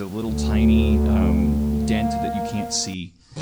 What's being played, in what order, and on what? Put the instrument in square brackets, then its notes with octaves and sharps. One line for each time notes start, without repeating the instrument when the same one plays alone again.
[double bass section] D2
A#3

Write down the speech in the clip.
a little tiny um, dent that you can't see,